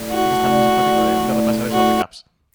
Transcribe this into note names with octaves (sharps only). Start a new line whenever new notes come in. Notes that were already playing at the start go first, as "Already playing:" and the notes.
Already playing: A3 E4 A4 D5
E4 F#4
A3
D5
A4
E4
A3
D5
A4
E4 F#4